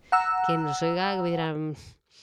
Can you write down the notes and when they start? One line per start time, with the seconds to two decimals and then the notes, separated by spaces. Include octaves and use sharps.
0.12 F#5 A#5 E6